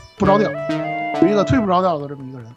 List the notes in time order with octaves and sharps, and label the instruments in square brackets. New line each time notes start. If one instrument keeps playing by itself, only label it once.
[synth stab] D3 [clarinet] C#5
[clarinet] E5
[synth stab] D#3
[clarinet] E5
F5
[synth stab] D3 [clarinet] E5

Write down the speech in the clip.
不着调，是一个忒不着调的这么一个人。